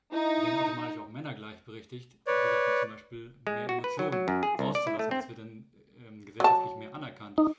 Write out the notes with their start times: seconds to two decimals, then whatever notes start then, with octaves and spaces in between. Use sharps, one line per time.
0.12 D#4 E4
2.27 B4 C#5 D5
3.47 G#3
3.69 F#4
3.84 B4
3.99 F#3
4.12 F#3
4.28 F#2
4.43 G#4
4.59 C2
4.75 D5
4.87 E4
4.99 A3
5.11 C4
6.40 F#3 A5
7.38 D#4